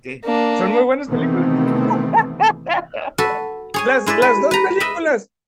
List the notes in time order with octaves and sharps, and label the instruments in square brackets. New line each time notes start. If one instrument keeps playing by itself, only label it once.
[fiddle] A#3 D4
[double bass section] C3 D#3 E3 A3 B3 C4
[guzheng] F#4 A4 B4
G#4 C#5 G#5
G#3 E4 B4 D5
B4
B4 A#5
B4 D#5 E5 B5